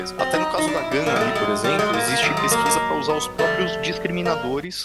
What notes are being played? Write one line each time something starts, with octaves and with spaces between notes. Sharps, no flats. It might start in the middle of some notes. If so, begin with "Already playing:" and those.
Already playing: B2 F#3
C4
D#4
D#4
D4
E4
D4
A2 F#3 A#3
G#3
A3
G#3
G3
G#3
A#3
A#3
G#2 D#3 F#3 A3
G#3
A#3
A#3
B3
F2 D3 G3 A3
A#3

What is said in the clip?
Até no caso da GAN ali, por exemplo, existe pesquisa para usar os próprios discriminadores